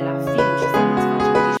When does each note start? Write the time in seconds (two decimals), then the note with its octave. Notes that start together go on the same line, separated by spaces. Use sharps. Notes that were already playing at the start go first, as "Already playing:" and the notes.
Already playing: C#3 E3 C#4
0.27 C#5
0.38 B4
0.62 B4
0.74 C#3 G#3 B3 G#4
0.97 F#4
1.20 G#4
1.35 B4